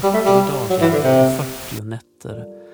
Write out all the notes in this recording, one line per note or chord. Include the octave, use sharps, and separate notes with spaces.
G3
A3
G3
F#3
E3
D3
C3